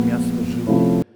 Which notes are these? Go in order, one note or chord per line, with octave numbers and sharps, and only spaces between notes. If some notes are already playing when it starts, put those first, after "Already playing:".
Already playing: A#2 F3 G#3 B3
C3 F3 A3 C#4 E4